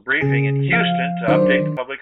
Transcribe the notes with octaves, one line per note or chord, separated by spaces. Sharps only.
C#3 G#4
F3 F5
D#3 F#3 D4 C5 D5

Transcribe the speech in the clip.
briefing in Houston to update the public